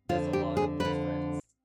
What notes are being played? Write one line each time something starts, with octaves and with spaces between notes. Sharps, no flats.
F2 D3 F4
G4
G#4
F2 D3 B4